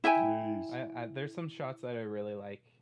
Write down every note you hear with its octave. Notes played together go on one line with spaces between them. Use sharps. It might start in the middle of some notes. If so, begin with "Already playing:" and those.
E4 E5 G5 G#5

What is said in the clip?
Jeez. I, I there's some shots that I really like